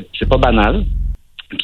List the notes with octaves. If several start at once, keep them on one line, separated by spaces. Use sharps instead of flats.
F1 C2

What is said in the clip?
c'est pas banal.